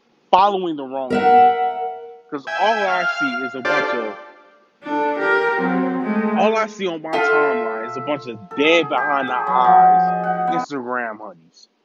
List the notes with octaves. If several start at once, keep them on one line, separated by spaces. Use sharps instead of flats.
A#4 E5 F#5
E5 G5 G#5
F5
D4 F4 G4 A4 C5 D5
D4 A4
G4 A#4
F#3 C4
G#3 A3
F4 A4 E5 G5
A4
G#4
G4
G#4
F#3
F3
D#5
F#5
B3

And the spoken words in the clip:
following the wrong people. Because all I see is a bunch of, all I see on my timeline is a bunch of dead behind the eyes Instagram honeys.